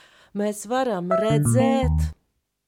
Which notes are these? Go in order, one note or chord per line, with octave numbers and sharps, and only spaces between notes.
E5
D3
A#2
A#3
D#2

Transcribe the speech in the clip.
mēs varam redzēt,